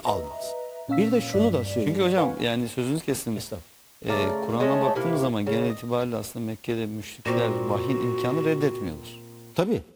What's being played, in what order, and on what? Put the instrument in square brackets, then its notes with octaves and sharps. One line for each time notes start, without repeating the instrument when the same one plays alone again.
[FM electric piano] B4 D#5 E5 A#5
A#2 C#4 C#5 F5 E6 B6
G2 D5 B6
B4 F5 F#5 G#5 C#6
[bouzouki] C#3 A3 A#4 D5
G#3 A3 C#4 D#5
C3 A#3 E4 F5
C#3
D#5
[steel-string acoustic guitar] A#2 C4 [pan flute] F#4